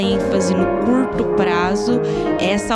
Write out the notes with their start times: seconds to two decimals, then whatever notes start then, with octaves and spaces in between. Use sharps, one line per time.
0.02 G2 A#3
0.12 C#4
0.20 G2 C4
0.39 G3 C#4
0.58 G3 F4
0.76 G#2
0.95 G#3
1.14 F3
1.32 G#2
1.51 G#2
1.70 G#3
1.88 D#3
2.08 G#2
2.15 F4
2.26 G2 D#4
2.45 G#3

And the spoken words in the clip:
ênfase no curto prazo, essa